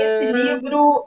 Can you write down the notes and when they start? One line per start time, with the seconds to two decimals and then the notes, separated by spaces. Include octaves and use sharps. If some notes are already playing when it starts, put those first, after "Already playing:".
Already playing: A3
0.33 B3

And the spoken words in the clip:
esse livro